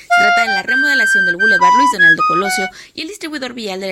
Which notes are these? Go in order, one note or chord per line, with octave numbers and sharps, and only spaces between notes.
F5
G5
G6
G6
B5
G#6
D#6
F#5